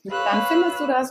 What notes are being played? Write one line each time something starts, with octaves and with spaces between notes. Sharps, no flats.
B4 C#5 F5 B5 E6 F#6